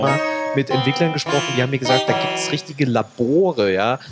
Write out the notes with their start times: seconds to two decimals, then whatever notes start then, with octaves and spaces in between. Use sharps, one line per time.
0.06 D#4 C#5
0.70 B3 C4
1.26 E3 F4
1.85 D#4 G4
2.08 E3 F#3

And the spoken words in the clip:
mal mit Entwicklern gesprochen, die haben mir gesagt, da gibt es richtige Labore, ja.